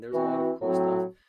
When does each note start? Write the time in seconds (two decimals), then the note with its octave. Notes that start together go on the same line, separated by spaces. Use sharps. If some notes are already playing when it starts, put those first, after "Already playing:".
0.09 E3 C4 F#4
0.60 A2 F#3 C4 F#4